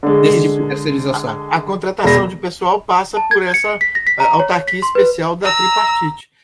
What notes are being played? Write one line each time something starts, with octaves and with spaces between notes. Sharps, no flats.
D3 G#3
E1 A#6
A5
G#6
C#7
B6
A#6
B6
A#5
C#5
B6
C6
B4
A#5 E6